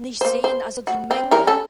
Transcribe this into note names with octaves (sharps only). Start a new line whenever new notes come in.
A#3 C5
C5
F#4
C4
E3 G3 A#4
C#4 A4